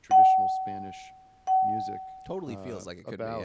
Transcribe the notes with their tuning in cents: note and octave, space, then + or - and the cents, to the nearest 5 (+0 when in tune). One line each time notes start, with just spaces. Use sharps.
F#5 +35
F#5 +35